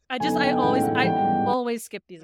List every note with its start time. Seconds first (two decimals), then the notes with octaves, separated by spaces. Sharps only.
0.20 D3 F#3 B3 D#4 G#5
0.42 G5
0.62 A2 E3 G#3 C#4 E4 G5
0.83 F#5
1.03 G#2 E3 G3 B3 G5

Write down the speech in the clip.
I just, I always, I always skip these.